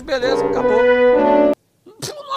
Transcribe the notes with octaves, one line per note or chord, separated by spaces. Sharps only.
G2 C#3 A#4
B3 B4
F#3 A3 C#4 D4